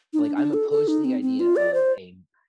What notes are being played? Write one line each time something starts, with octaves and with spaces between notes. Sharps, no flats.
D#4
D4
D4
A4
A4
D#4
C4
C4
F4
D5
C5